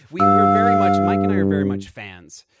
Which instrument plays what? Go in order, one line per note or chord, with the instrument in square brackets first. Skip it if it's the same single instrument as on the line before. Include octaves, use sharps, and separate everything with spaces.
[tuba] G2 [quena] F5 [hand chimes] E6